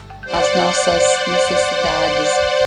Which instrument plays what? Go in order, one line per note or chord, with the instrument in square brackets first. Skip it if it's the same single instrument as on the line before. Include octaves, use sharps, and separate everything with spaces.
[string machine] C5 D5 F#5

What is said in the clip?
as nossas necessidades,